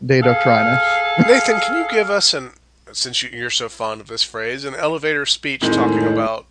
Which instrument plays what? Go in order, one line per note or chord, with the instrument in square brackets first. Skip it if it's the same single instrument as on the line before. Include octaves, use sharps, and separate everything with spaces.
[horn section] G#4 A4 F5
[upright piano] F2 D#3 G#3 [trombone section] A2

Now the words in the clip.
De Doctrina. Nathan, can you give us an since you, you're so fond of this phrase, an elevator speech talking about